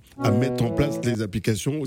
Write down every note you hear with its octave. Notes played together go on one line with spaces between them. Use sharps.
B2 C#4
A2 E3
B2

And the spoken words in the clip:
à mettre en place les applications.